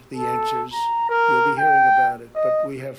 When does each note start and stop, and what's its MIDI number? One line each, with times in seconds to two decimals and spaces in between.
0.16 0.62 69
0.73 1.08 82
1.09 1.53 70
1.58 2.10 79
2.35 2.63 75